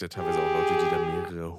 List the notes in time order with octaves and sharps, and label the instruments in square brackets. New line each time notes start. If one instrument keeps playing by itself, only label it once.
[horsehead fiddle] G4 G#4